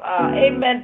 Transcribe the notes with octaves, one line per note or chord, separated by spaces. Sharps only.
D2 D3 F#3 B3 G#5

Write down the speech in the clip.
uh, Amen,